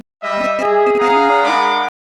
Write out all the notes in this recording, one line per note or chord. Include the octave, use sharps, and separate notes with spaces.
G3 D#5 E5
G#4
G#4 F5 F#5 A#5 D#6
G#3 D4 A#4 F#5 B5 D6